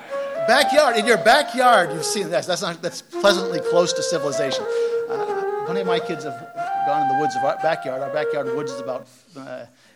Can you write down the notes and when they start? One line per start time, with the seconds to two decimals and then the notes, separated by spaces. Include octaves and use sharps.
0.10 C#5
0.35 E5
0.60 G5
0.75 E5
0.85 F5
1.02 C#5
1.10 E5
1.28 E5
1.36 F5
1.61 C5
1.87 G#4
1.94 A#4
2.02 G#4
3.13 F4
3.25 F4
3.38 A#4
3.51 C5
3.63 A#4
3.89 C5
4.14 C#5
4.31 E5
4.48 C5
4.60 G#4
4.65 A#4
4.90 A#4
5.08 A#4
5.16 G#4
5.27 G#4
5.32 G4
5.49 G#4
5.66 A#4
5.83 A#4
6.00 F5
6.55 F5
6.67 G5
7.59 G5
7.68 F5
7.85 E5
8.02 C#5
8.18 A#4
8.44 A#4
8.69 C#5